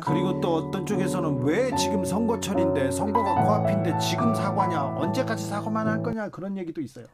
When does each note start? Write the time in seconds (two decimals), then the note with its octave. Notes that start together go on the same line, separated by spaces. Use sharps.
0.06 E2 D3 F#3 B5
0.89 E2 D3 F#3
1.71 F#2 F#3 A5
2.54 F#2 F#3
3.15 B5
3.26 A5
3.36 A2 E3 F#5
3.65 E5
3.91 A5
4.18 A2 E3 D6
4.60 B5
5.01 A2 E3 A5
5.84 A2 E3